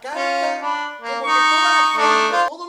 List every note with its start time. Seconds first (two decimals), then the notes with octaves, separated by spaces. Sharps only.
0.14 C#4 F4
0.61 D4 B5
1.02 A#3
1.24 D#4 C#6
1.97 A3 D4 D#4
2.32 F4 C5